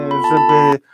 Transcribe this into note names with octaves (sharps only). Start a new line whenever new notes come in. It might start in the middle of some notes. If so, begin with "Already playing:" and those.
Already playing: B3 F4 A4
B5
A5
A5
B5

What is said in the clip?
y, żeby